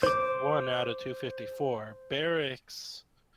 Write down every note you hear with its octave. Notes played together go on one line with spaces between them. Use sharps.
C5 D6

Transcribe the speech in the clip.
251 out of 254. Barracks,